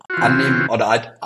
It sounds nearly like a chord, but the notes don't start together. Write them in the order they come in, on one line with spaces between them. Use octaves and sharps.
F#4 F4 E3 C4 C#3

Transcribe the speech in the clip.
annehmen oder halt